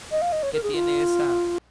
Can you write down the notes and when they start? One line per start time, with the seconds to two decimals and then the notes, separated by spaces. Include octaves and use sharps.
0.11 D#5
0.22 F5
0.32 D#5
0.43 C#5
0.53 A#4
0.63 G#4
0.74 F4